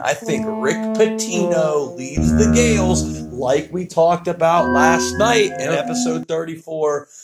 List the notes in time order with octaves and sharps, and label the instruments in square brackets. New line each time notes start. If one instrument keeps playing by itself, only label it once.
[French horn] A3
F3
[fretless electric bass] D#2
[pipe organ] F2 B3 F#4 C5 B5 G6
D#3 C4 G#6
C5 F5
B3